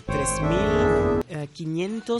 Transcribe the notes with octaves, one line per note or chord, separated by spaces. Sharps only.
G#1 C5 C#5 G5
F1 D4 E5
G#4
F#1 E2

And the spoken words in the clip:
3.500